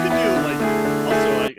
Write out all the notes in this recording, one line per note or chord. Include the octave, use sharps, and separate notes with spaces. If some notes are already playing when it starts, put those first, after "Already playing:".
Already playing: E3 B3 E4
B3 E4
D3
A3 E4 G#4
D3
A3 E4 G#4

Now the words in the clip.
could do like also, I,